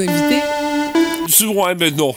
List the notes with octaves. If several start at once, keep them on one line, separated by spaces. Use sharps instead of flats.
D4
E4